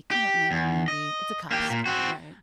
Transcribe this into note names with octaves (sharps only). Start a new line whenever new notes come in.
G4
E2
D#5
A#3 G4
A#2
C4 F#4